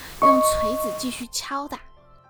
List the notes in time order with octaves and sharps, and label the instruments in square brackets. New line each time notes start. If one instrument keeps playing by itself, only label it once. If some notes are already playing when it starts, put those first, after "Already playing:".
[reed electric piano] D#5 C#6